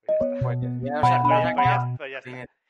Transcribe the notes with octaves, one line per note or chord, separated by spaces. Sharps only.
D#5
B3 C#5
B2
B3
B3
B2 F#5 B5
B3 B5
D#5 G#5
B3
F#5 B5
B2